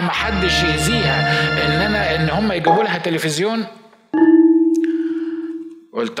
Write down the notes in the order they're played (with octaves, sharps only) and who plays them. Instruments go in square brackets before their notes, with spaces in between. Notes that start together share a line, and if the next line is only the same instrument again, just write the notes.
[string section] D2 D#3 F5 F6 A6
[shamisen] G#5
[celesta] D#4 E4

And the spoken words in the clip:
ما حدش يأذيها إن أنا إن هم يجيبوا لها تلفزيون؟ قلت